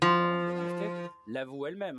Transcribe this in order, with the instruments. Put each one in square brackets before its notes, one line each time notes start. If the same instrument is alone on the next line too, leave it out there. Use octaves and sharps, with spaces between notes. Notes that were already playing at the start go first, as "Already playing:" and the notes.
[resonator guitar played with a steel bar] F3